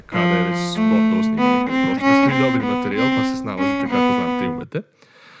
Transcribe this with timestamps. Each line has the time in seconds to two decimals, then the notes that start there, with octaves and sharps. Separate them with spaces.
0.12 F3
0.75 A3
1.38 B3
1.70 C4
2.01 C#4
2.32 C4
2.64 B3
2.95 C4
3.58 C#4
3.89 B3